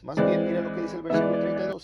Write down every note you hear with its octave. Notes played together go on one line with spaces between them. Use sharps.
E3 G#3 C4 D5
E3 G#3 B3 E5
D5
D5
D5
D5